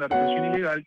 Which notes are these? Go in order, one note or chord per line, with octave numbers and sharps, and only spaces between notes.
B3 F#4 C#5 F#5